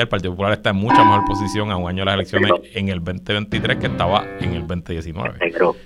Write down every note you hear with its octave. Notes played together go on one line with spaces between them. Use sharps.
C#4 D4 E4 G5 A#5 B5
B1 A2 D#3 F#3
B1 C3 C4
G2
A#2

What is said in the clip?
el Partido Popular está en mucha mejor posición a un año de las elecciones en el 2023 que estaba en el 2019.